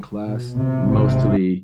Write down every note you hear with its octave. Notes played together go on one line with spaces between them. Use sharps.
B2
C3
G#1 C3 C4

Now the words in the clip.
class mostly,